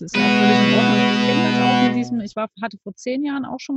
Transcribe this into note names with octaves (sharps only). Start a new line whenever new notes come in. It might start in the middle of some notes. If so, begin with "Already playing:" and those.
B2 G#3 B3 F#4 B4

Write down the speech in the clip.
Ist ja auch völlig in Ordnung. Ja. Und ich kenne das auch mit diesem, ich war, hatte vor zehn Jahren auch schon